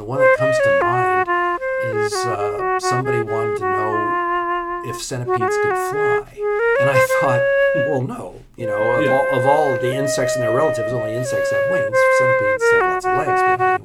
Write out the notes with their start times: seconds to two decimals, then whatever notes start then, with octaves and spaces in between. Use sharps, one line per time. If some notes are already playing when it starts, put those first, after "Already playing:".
0.15 C5
0.38 D#5
0.60 C#5
0.81 F4
0.93 F#4
1.26 F4
1.59 C5
1.92 G#4
2.11 G#4
2.15 F#4
2.38 G#4
2.59 F#4
2.82 F#4
3.03 G#4
3.26 G#4
3.60 F#4
3.92 F4
5.26 F#4
5.40 F#4
5.48 G#4
5.71 F#4
5.93 G#4
6.37 G#4
6.59 A#4
6.76 C#5
6.93 C5
7.08 C5
7.25 C#5
8.59 C5
9.92 D#5
11.25 C#5
11.91 C5
12.59 A#4
12.81 F#4
13.03 F#4
13.25 F#4
13.58 F#4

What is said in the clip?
the one that comes to mind is uh, somebody wanted to know if centipedes could fly, and I thought. Well, no. You know, of, Yeah. all, of all the insects and their relatives, only insects have wings. Centipedes have lots of legs, but they don't have any